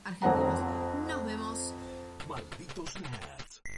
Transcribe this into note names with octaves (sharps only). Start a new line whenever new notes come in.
F2 C4 F#5 A#5